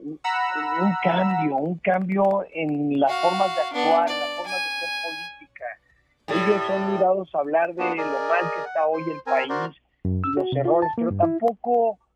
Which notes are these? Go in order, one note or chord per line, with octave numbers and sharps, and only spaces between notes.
F#5 A#5 B5 E6
F#4 F5
B3 D4
D5
G#5
A2 G3
A#3 B3 D4 F#4
G#4 A#4 D5 D#5
F#5
C5
C4 A#4 G#5
F#4 A#4 C5 D5
F#2
E6
F#4
C3
F4
A5
A#3
G2
E4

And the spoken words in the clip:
un, cambio, un cambio en las formas de actuar, en las formas de hacer política. Ellos son muy dados a hablar de lo mal que está hoy el país y los errores, pero tampoco